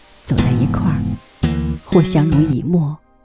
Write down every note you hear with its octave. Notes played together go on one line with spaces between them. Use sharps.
F1 G#2 E3 B3
D2 E3 A#3
F#3
G1 E3